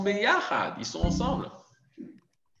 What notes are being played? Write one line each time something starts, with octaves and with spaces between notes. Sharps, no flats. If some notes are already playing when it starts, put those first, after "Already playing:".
D#5
D#3 F#3 C#4